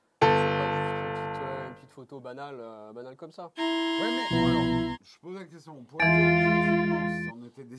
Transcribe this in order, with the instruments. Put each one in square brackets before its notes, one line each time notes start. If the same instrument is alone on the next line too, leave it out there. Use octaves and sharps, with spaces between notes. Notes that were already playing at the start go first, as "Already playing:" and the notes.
[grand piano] G1 A4
[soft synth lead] E4 [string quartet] A#5 C6 G#6
[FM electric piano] C2 B3 [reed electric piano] B2 F3 [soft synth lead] E4
[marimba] E2 E3 [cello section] G#3 F4 [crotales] A6 D7